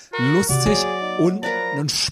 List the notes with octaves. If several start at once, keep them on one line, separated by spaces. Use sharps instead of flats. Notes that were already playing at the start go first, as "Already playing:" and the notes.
F#4 A#4
C3 D#3 F#4 D5
F#3 A#3 G#4
D#4
F3 A#4 B4 D5 A#5